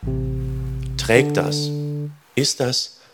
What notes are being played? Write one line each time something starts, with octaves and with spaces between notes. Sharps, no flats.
A1 C3
D3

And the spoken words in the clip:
Trägt das? Ist das